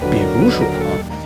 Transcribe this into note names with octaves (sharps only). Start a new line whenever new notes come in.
D3 F#3 B4
A#4
B4
A#4
A4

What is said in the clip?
比如说啊，